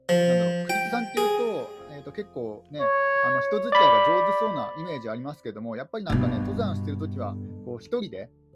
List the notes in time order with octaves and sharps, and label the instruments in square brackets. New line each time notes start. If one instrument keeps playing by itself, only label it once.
[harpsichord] F3
G5
G#4
[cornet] C#5
[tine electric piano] D5 B5
[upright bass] G2 B2